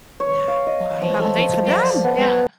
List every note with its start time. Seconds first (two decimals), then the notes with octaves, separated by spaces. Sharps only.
0.20 C#5
0.48 F5
0.67 D#5
1.02 F3
1.20 A4
1.73 D5
2.04 B3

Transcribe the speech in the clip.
Nou, Waarom, Waarom heb ik deed het ik gedaan? Ja.